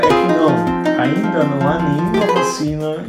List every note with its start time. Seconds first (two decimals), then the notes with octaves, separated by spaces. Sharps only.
0.03 B4
0.09 C4 F4 G#4
0.29 D#4
0.48 F3
0.67 C4
0.85 D#4
1.05 C4
1.24 F3
1.41 C4
1.61 F3
1.79 F3
1.99 F3
2.14 G4
2.17 F3 G#4
2.29 B4
2.36 C4 G#4 C5